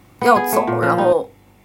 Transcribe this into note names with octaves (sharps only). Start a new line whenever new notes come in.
B3
G#4
A3
A#2
F3
D#4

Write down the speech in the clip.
要走，然后